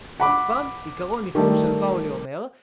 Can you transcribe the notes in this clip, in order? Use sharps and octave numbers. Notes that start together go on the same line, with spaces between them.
F#5 B5 D6
D#3 G3 A3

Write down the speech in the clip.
עוד פעם, עיקרון איסור של פאולי אומר